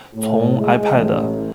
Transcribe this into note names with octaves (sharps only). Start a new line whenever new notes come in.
A2
G#3
A1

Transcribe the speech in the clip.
从 iPad